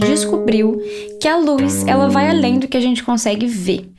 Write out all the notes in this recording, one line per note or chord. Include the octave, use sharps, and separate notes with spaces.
G#3
G2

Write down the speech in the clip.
descobriu que a luz, ela vai além do que a gente consegue ver.